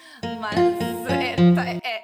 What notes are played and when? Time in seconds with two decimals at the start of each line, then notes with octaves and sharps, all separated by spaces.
0.23 A#3
0.52 C#4
0.56 F4
0.80 A#3
1.09 C#4 F4
1.38 F3